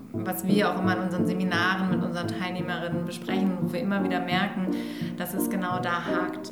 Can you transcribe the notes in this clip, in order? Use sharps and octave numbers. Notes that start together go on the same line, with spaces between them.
A2
F3 A3 D4
A2
F3 A3 D4
A2
F3 A#3
A2
F3 A#3
F3
A#3 C#4 F#4
F3
A#3 C#4 F#4
F3
A#3 D4 F4
F3
A#3 D4 F4
B2
G3 C4 D#4 F#4